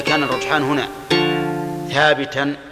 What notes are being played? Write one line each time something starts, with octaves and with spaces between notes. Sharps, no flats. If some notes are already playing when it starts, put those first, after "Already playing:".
C#5 C#6
G4
D3 F3 F5 C#6